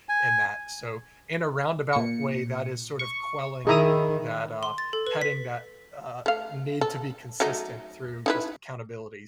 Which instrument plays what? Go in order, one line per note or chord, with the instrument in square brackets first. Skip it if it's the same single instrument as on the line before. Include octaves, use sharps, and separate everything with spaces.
[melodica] G#5
[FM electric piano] A#2 C#7
C#6
[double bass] D#3 [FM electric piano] D#4 E4 [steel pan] G#4 A#5 D#6
[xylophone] C6
A6
A4
B4
B6
[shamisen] A3 F5
A4
F#3 A3 D#4
D#4 E4 B4